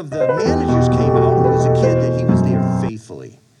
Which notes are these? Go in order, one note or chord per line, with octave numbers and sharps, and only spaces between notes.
D#5
C5
B4
A4
E2 G4
B2
F#4
G4
F#1
A4
G4
A3 F#4
G4
E2
B4
A4
B2
A4
E3 C5
A3
F#2
C4